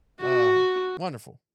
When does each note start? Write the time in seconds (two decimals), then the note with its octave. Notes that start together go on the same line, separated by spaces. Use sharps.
0.20 F#4